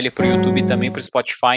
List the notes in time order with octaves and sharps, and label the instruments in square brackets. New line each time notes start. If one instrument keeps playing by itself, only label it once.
[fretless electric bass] G#2 F#3